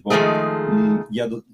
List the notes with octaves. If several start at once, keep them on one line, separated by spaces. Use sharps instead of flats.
D#3 F3 G#3 A3 G#4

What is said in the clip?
bo mm, ja do,